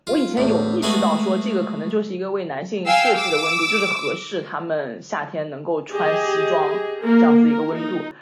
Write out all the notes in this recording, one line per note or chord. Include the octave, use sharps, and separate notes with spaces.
F4
E2 A2
G#3 A3 B3 F#4 G#5
F5 G5 G#5 E6 C7
D6 E6
G4 G#4 D#5
G#4
A#3 A#4
A#4
D#4